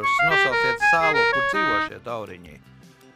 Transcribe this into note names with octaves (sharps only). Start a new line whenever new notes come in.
C#6
F5
G4
A#4
G#5
G#4
A#4
C#5
D#4